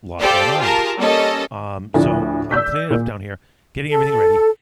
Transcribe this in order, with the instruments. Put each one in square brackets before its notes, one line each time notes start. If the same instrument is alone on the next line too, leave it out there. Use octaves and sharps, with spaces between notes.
[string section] G4 A4 C5 D5 F5 G5
F4 G4 G#4 A#4 A5
G3 A#3 C#4 A4 D#5
[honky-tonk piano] D2 A2 F3 D4
D5 E6 G6 B6
A#2
[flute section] A4